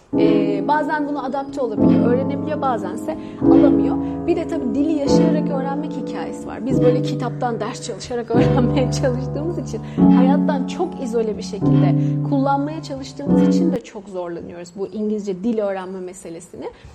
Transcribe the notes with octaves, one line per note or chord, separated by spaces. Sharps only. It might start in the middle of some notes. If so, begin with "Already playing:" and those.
C#3 E3 G#3 B3 D4
G#2 F3 A3 C4
E2 C#3 E3
F3 A3 D4 F#4 B4
D3 G3 B3 D#4
D2 D3 G3 B3
F#3 A3 C#4
D3 G3 C4
C#3 F#3 B3 D4